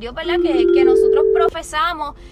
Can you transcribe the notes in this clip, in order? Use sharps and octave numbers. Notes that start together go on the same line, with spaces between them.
F4
E4
F4 G4
F4 G4
G4 A4